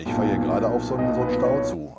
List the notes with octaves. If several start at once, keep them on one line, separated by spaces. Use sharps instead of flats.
B1 A#2
B1 A#2 D#5
B4
C#5